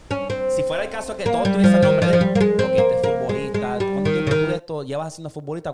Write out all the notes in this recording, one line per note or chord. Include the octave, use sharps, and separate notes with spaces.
C#4
C4
A#3
G3
F3
D#3
F3
F3
G3
A#3
G#3
C4
A#3
A#3
G#3
G#3
G3
D#3
C#3
D#3